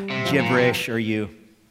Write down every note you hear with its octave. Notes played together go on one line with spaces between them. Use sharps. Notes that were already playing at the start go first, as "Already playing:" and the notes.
Already playing: G3
C3
F3
A#2
C3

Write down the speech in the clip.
gibberish, or you,